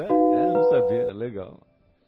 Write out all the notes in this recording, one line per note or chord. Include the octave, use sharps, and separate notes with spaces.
D#4 F#4 B4 F5
B4 F#5 A#5